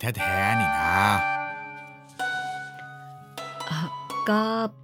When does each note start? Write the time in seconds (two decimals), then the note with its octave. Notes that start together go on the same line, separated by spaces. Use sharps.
0.19 D4 G5
2.19 F#5
3.38 E5
3.60 B5
4.10 C#6